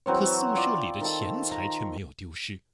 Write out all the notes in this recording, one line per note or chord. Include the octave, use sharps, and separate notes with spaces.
E3 F#3 C4 C#5
F4 D5
D#3 A4 A5
A#5